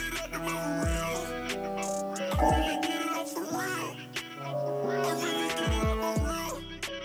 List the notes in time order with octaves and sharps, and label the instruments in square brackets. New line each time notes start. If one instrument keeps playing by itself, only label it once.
[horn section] E3
B3
G3
[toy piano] D#4 D5 D#5 F#5 G5
[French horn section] C#3
E3
A3